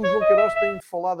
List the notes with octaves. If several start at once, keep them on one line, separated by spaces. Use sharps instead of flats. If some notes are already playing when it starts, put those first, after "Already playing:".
C#5
D#5
E5
E5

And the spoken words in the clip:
o João Queiroz tem falado